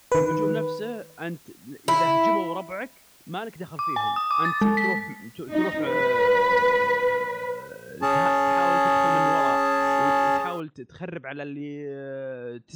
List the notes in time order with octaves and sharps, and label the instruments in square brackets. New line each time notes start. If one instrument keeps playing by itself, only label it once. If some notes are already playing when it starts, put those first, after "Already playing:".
[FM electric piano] D#3 B4
[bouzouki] E4
[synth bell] D6
G#5
D#6
D6
A6
G#3
B6
[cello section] D#4
B4
[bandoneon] C#4 G#4 A5